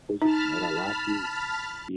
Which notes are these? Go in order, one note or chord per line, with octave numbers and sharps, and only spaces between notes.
D#4 A5 B5 F6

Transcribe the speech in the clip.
coisa assim. Era lá que, que